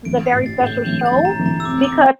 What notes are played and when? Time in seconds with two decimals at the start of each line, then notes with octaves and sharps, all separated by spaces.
0.05 E3 D7
0.26 C7
0.32 A1
0.46 A6
0.60 A2
0.66 G6
0.86 E3 G6
1.06 A6
1.12 E3
1.25 A#5
1.39 E3
1.46 A#5
1.60 E6
1.65 F2 D6
1.84 D6